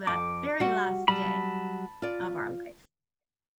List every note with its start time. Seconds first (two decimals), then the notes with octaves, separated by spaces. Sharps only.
0.07 F2 D6
0.60 G3 F#4
1.08 F#3 G3 A5 B5
2.02 F4 D5